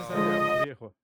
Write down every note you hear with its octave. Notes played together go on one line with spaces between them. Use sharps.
D3 F3 G#3 D#5